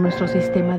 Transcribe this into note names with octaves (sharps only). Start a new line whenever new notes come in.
A#1 C5
A#2